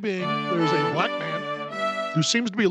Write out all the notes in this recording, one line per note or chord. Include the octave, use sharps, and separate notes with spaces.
D3 A3 D4 D5
E3 B3 D4 A4
G3 B3 D4 D5
D3 A3 D4
G3 B3 D4 E5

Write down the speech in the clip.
being there's a black man who seems to be a